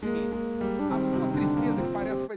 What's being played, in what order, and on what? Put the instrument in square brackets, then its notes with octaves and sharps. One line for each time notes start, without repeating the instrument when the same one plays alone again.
[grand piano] G#3 [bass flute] A#3
[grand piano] G#3
G3
[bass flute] D4
[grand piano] D#3 [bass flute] C4
[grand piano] C3
[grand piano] D3 [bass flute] D4
[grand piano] A#3
[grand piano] C4 [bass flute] F4
[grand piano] C4
[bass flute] G4